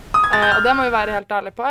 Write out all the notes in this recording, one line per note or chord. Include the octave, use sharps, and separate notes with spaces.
D#6
G#6
A6
G6
F6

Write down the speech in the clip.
Uh, og det må vi være helt ærlige på.